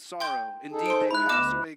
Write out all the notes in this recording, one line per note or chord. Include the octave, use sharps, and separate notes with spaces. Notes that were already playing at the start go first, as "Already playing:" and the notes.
G5 C6 G6
D#4 G#4 A4
C5 C6 D7
G#3 D#4 E4 B5 F#6
D2 B3 D#5 D6 E7